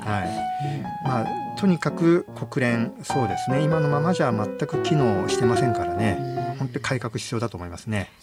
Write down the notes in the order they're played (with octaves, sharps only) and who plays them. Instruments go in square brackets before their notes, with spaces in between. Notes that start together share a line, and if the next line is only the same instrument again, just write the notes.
[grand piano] F#5
E3 A3
F#5
A2
G#5
E3 A3 G5
G#5
A#2
F#3 A3 C4
A#2
F#3 A3 C4
A#2 G5
F#5
G3 C4 C5
B4
A#2
G3 C4
A2 F#4
F4
F#4
E3 G#3 C#4
G4
F#4
A2 F4
E3 G#3 C#4
B2 F4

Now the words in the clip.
はい。うん、まあとにかく国連そうですね今のままじゃ全く機能してませんからね。本当に改革必要だと思いますね。